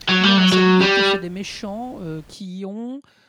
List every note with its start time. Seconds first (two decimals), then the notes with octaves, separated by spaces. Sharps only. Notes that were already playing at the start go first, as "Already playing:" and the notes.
0.09 F#3
0.23 G3
0.38 F#3
0.52 F#3
0.81 G3